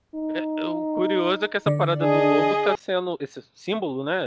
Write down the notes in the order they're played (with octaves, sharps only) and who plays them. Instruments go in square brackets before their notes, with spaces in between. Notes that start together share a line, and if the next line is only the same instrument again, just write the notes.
[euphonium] D#4
[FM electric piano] D3 D5
[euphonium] D4 [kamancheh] G#4 D#5